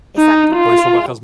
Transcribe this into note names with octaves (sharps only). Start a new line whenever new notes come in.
D#4
F4